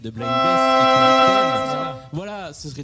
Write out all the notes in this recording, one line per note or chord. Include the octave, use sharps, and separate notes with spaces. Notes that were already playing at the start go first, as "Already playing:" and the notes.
C4 E5